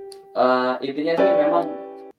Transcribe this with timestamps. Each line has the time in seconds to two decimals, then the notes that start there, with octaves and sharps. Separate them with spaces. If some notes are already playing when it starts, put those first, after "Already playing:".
Already playing: G4
1.17 C#4 E4 G4 B4 D5